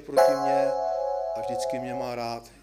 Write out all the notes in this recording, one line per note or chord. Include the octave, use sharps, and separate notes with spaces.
C5 C#5 E5 F#5 G#5